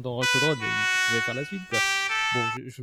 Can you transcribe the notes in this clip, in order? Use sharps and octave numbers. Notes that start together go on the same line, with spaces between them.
B4
F#4
G4
A4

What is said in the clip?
dans Squadron et ils pouvaient faire la suite quoi. Bon, je, je...